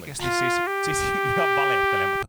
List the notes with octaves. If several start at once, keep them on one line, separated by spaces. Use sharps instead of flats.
F4
G4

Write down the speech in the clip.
oikeasti siis, siis ihan valehtelematta.